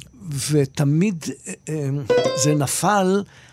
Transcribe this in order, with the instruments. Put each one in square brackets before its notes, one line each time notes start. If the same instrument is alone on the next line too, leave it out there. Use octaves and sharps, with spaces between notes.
[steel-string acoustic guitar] B4
E5
C5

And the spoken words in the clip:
ותמיד אה, אה, זה נפל